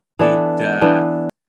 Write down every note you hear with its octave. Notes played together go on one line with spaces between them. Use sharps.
E3 B3 D4 A4
E3 B3 D4 A4